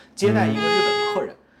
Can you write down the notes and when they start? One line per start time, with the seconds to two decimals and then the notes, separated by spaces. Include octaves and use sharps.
0.23 A2
0.58 G#4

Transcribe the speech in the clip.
接待一个日本客人，